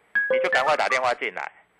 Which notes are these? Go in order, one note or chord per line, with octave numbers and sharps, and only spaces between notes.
G#6
C5
A6
D#6
D6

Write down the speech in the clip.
你就赶快打电话进来，